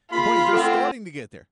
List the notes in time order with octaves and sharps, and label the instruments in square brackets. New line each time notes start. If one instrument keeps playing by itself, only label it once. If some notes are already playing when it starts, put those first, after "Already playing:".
[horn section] C#3 A#3 B5 [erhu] F4
[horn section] A3 C4 [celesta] A4 F#5